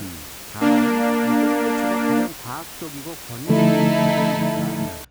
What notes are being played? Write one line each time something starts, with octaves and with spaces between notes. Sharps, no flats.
A#3 D4
D3 F3 A3 D#4 E4 A4